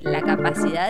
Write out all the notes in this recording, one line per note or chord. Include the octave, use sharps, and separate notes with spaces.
D3 F#4
G#3 D4 F4
D3 F4
G#3 D4 F4